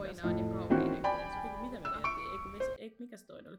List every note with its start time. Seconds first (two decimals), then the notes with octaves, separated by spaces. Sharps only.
0.23 F2 A2
0.70 D#3 E3 C4 C#4 F#4
1.04 D5 G5 G#5 B5
1.85 E6
2.04 C#6 D7
2.60 C5